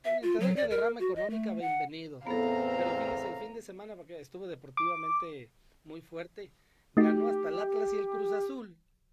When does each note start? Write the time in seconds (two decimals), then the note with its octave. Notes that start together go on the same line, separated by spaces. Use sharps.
0.05 E5
0.23 F4
0.40 F#3
0.56 D5
0.70 A#4
1.00 F#4
1.16 D#5
1.30 A3
1.61 F#5
2.27 E2 A2 B3 C4 A4 F5 A#5
4.77 D6
6.97 A3 D#4 F#4 G4